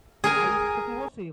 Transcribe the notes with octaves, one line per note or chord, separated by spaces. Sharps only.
G#4 A#4 G#5